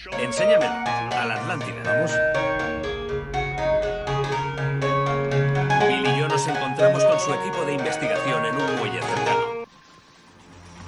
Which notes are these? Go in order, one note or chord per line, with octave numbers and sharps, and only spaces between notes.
A#3 C#5
A#3 D#5
A#3 F#5
A#2 G#5
A#2 F#5
A#2
A#2
D#3
D#3
D#3 C#5
A#3 C#5
A#3 G#4
C#3
C#3 F#4
F#3 D#4
G#3 F#4
C#3 G#4
G#4
C#3 A#4
C#3
C#3 C#5
A#3
C#3
F#3
G#5
G#3 F#5
C#3 G#5
C#3 A#5
F#5
C#3 G#5
C#3 D#5
D#5
F#3
C#5
C#5
F#3 A#4
A#3 C#5
D#3 F#5
G#5
F#5
D#3 D#5
C#5
D#3
D#3
A#4
G#4
A#2 F#4
F#3 G#4
A#4
G#4
A#3 A#4